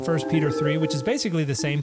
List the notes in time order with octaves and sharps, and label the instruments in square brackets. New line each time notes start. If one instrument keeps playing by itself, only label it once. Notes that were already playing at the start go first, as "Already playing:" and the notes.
Already playing: [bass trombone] C3
[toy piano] D#4
D4
D#4
A#4
A#4
C5
A#4
D#4
D#4